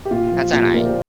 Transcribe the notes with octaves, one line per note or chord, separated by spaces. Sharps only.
G4
A#2 F4
F3
A#2 F4
G4
A#2 F4 A#4
D5
G4 C5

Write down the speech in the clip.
那再来，